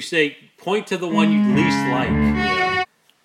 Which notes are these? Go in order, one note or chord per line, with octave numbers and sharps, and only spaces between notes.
G#3
C#3
D2
F#4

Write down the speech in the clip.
say point to the one you'd least like. yeah.